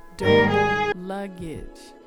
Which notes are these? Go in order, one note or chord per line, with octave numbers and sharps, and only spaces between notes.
G#2 D#3 G3 A#3 A#4
G#4